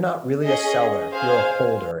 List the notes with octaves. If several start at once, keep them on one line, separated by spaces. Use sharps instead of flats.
C#4 G#4 D#5
G#4 C5 F5 G#5